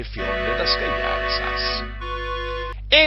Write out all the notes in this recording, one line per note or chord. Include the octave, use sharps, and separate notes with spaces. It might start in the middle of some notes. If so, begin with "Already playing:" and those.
A3 B3 F#4 B4 D5 E5
F4 B4 C#6